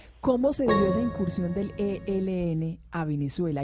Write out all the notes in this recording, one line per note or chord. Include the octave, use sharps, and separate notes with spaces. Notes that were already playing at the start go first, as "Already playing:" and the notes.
G#1 F2 C#5 A#6